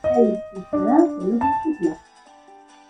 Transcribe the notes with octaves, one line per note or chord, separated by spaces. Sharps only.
D#5
D4
A5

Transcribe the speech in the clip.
في الفراغ وله كتلة.